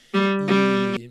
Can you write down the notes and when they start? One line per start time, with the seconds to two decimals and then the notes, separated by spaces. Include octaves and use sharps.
0.14 G3
0.47 G3